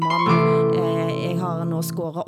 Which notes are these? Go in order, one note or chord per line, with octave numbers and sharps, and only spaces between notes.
B5
C6
C#6
C3 E3 A3 C#4 C6 D6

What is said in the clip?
mand, eh, jeg har nå skåret